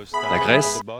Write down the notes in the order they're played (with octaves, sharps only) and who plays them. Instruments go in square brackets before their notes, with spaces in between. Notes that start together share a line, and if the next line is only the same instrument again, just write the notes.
[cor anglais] B3 [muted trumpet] G#4 [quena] E5 [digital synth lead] B5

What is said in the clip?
La graisse,